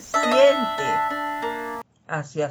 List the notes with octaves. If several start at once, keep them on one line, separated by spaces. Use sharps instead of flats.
D4 E5
D#5
E5
D4
D4
D4
A#3